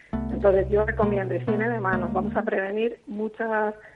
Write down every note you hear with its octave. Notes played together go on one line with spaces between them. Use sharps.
C2 A3 B3
C2
B2 G#3 A#3
B2 A3 B3
D2 G#3 A#3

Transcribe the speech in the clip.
Entonces yo recomiendo higiene de manos. Vamos a prevenir muchas